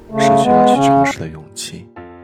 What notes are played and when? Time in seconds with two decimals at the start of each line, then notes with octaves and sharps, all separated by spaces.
0.10 C#3 A3
0.42 G#3 B3
0.72 C#3 C#4